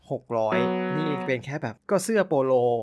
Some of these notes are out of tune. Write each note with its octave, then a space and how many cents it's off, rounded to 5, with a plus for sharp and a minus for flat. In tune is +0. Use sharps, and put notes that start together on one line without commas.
F#3 +0 B3 -5